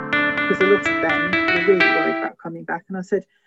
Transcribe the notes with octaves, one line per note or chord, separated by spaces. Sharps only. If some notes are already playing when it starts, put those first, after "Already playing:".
Already playing: D3 F#3 A3 C4
D4
D4
D4
E4
D4
E4
F#4
E4
E4 G4